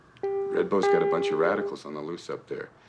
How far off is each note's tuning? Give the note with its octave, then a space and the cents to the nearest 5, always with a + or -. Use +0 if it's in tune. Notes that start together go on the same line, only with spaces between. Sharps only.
G4 +10
G4 +40